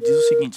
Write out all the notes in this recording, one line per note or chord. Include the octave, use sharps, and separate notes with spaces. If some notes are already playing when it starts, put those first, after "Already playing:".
A#4